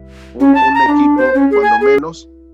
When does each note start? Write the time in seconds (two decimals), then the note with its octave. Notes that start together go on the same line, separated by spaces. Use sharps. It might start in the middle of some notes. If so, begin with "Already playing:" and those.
0.40 C#4
0.55 A5
0.74 A#5
0.88 D4
1.17 C5
1.35 C#4
1.51 G#4
1.63 G#5
1.81 G#4